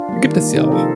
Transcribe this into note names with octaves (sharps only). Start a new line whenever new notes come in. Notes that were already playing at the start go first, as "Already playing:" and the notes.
Already playing: D4 F4
G3 A#3
D#3
A#3
C3 D#4 G4
F3 A#3 F4 A4